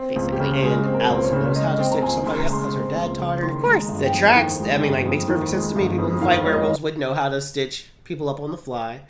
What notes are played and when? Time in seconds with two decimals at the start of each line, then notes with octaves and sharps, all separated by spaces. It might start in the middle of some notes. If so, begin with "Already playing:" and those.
Already playing: C4
0.16 C#2
0.32 G4
0.40 C#3
0.63 G#3 G#4
0.86 C4
0.94 A#4
1.10 C#2
1.19 C5
1.25 C#5
1.32 C#3
1.56 G#3 D#5
1.79 C4 G5
1.92 A#5
2.02 C#2 G#5
2.26 C#3 C6
2.39 A#5
2.49 G#3 C6
2.73 C4
2.96 C#2
3.19 C#3
3.42 D#3 C6
3.66 G#3
3.74 A#5
3.88 G1
4.05 G5
4.13 F2
4.35 D#3 G5
4.59 G#3
4.82 G1
5.06 F2
5.28 D#3
5.52 G#3
5.76 G1
5.98 F2
6.21 D#3 F5
6.44 G#3 C#5
6.53 D#5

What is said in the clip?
Basically, And Allison knows how to stitch somebody up because her dad taught her. of course. The tracks, I mean, like makes perfect sense to me. People who fight werewolves would know how to stitch people up on the fly.